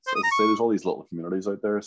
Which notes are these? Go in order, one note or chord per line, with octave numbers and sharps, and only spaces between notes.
C5
D#6
A#5
C#6